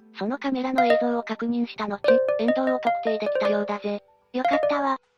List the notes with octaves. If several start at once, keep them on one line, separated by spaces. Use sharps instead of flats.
F5
D#5
D5
C5
D5
D#5
D#5
F5
D#5
D5
C5
D5
F5
D#5
D5